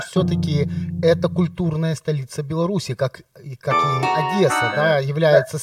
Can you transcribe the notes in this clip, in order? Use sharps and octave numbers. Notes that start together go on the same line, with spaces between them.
F#2 B2 D3 D#3 F3
E2 A4 D5 D6
F#4 A#5
D4 D#4 F#5 E6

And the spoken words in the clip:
все-таки это культурная столица Беларуси, как, как и Одесса, э, да, является да.